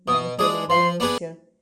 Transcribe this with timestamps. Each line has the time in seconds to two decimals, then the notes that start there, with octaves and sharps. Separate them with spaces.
0.08 B2 D#6
0.39 G#3 D4 G#4 D#6
0.69 F3 C6
1.00 B3 D4 G#4 B4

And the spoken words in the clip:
na intolerância,